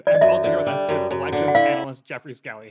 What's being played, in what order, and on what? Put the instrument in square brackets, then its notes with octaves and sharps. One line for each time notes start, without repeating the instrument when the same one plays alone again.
[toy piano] D5
D#5
[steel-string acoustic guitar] F#2 [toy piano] E5
[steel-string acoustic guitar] D3
G3
F#2
F#2
D3
[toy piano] F#5
[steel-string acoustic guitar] E4 [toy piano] F5